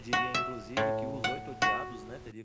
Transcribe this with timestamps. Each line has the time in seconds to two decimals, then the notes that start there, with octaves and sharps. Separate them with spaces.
0.13 F#4
0.34 E5
0.77 A2
1.24 F#5
1.62 F#4